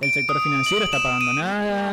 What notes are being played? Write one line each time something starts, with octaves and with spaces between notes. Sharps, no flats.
D7
D#6
F#7
E7
D#7